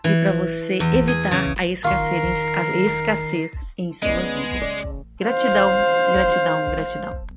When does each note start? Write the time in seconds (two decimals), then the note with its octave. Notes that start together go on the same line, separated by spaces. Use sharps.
0.04 E3
0.80 E2
1.08 G#4
1.31 C#3
1.85 D#3 F4 A#4 C#6 C7
4.02 G#3 B3 C#4 D5 D#5
4.62 C#3 D5
5.25 C5 F5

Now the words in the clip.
e para você evitar a escassez, a escassez em sua vida. Gratidão, gratidão, gratidão.